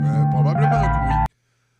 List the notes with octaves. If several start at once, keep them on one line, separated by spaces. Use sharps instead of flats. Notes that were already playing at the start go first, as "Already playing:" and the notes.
Already playing: D3 A3 G5
D3
D3
D3 F5
G5
F5
A1
B5
A1
A5